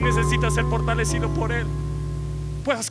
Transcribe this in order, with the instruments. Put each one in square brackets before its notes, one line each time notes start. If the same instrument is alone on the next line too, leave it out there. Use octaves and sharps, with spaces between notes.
[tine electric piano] B1 D3 F#4 C6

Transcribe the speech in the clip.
necesitas ser fortalecido por Él, puedas